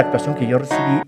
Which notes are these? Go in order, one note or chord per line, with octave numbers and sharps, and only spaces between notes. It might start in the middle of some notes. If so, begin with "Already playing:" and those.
Already playing: F#2 D3 F#3 D4
A2 F#3 D#4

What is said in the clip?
actuación que yo recibí